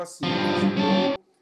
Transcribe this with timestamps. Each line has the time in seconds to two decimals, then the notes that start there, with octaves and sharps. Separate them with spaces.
0.23 G2 F3
0.77 C#4 A5